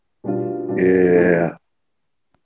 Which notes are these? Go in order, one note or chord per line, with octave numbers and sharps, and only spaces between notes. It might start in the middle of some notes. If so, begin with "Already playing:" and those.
B2 G3 D4 F4
B2 G3 D4 F4
F3 A3 E4